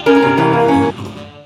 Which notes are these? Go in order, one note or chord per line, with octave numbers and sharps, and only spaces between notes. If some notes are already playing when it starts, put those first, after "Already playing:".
C#4 A#4
C3
E3
A#3
C#4